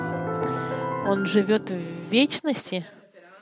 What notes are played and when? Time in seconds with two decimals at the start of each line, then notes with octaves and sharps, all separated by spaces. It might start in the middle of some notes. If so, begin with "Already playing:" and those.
Already playing: A1 G2 E3 B3 F4 B4
0.12 C5
0.27 A4
0.41 C2 C3 E3 B3 E4 A4
0.56 B4
0.71 C5
0.81 B5
0.91 C6
1.01 F1 F2 D3 G3 G6
1.16 F6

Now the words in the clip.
Он живет в вечности.